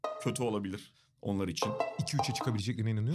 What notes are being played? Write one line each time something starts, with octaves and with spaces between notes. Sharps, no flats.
D#5
C5
E5
G5
D#4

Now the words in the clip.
kötü olabilir onlar için. 2-3'e çıkabileceklerine inanıyor musun?